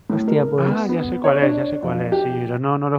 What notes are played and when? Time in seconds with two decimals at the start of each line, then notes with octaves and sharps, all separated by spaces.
0.10 A2
0.28 A#4
0.68 B3
0.89 B3
1.24 C#5
1.42 D4
1.83 F2
2.12 G4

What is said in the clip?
Hostia, pues. Ah, ya sé cuál es, ya sé cuál es, sí, pero no, no lo he